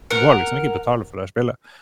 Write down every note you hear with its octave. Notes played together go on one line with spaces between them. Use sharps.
A#4 F#5